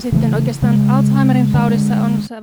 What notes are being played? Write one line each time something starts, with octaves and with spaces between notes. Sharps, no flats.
C#3 E3 A3
C#3 G#3
D3 G#3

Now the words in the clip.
sitten oikeastaan Alzheimerin taudissa on se